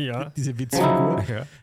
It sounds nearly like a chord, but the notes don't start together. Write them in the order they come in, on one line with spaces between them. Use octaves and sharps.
C#3 F3 F#3 D#4 E4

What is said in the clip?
Ja. Die, diese Witzfigur. Ja.